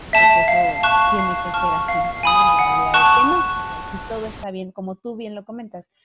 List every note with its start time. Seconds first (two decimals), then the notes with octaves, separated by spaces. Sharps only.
0.13 E5 A5
0.48 F5
0.83 A5 C#6 F#6
1.19 F5
1.54 A5 C#6 F6
1.88 F5
2.23 G#5 B5 D#6
2.59 F#5
2.94 A5 C#6 F#6